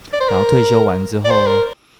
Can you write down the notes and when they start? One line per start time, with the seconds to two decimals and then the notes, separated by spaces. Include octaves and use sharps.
0.13 D5
0.20 C5
0.29 A#4
1.25 D5
1.30 C5
1.47 A#4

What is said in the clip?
然后退休完之后，